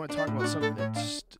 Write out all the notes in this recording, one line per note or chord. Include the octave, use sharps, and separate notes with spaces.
D4
D5
A2
F#4
D4
A2 A4
A2 C#5
D4 F5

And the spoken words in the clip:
want to talk about something that just,